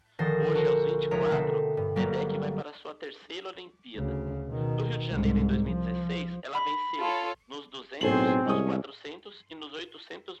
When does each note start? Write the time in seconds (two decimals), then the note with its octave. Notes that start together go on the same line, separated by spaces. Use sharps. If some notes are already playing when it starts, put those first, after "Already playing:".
0.19 A#1 D3 D#3 C5 A6 A#6
0.55 D4 F#4 A#4 C5
1.11 F1 C#2 D#4 A#4 C#5 B6
1.31 B2 D3 A3 C4 E5
1.77 G2
1.96 G1 F#3 G3 A#3
3.96 D2 C#3
4.47 B2 D#3
5.13 C2 G#2
5.70 F3
6.55 B5
6.98 F4 A4 C#5
8.01 B1 A2 C4 G#4 A4 C5 F#7
8.46 C2 G#3 C#4 D#6